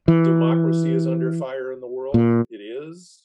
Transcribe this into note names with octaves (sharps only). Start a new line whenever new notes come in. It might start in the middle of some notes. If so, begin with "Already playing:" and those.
E3
A#2